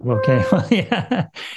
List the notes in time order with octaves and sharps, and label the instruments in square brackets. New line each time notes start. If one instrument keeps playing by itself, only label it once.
[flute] C5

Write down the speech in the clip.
Okay. Well, yeah.